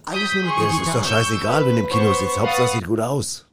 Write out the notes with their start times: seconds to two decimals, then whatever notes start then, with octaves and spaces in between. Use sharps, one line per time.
0.12 D#6 G6 B6
0.43 G#4 C6 C#6
1.03 C#6 E6 G6
1.45 B4
1.89 B3 C5 C#6
2.42 B4 F5 F#5 C#6 D#6 A6